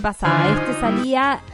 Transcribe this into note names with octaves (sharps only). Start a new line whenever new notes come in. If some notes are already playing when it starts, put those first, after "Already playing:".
D3 D#3 F4 C5 G#5
D#4
G3 E4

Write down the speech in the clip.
pasaba? Este salía